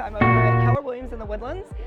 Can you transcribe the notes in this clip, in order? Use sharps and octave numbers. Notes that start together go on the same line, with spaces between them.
A#2 F#4